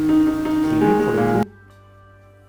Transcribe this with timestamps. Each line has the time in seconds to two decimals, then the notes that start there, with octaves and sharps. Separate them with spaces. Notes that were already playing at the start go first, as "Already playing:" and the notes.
Already playing: D#3
0.09 D#4
0.27 D#4
0.45 D#4
0.64 D#3
0.81 G#3
1.00 G#3
1.17 A#2